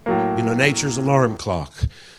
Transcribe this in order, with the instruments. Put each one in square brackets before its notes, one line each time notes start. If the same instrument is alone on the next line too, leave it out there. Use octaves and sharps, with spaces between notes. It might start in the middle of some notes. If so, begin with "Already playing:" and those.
[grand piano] A2 F#3 A#3